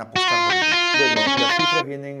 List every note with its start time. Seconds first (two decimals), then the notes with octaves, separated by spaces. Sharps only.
0.16 F#4
0.28 F4
0.50 F#4
0.62 D#4
0.72 F4
0.94 D#4
1.16 D#4
1.27 C#4
1.37 C#4
1.49 F4
1.59 F4